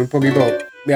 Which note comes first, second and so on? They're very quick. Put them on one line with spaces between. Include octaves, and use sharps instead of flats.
D4 E5 F#4 C5 D5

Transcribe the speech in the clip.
un poquito de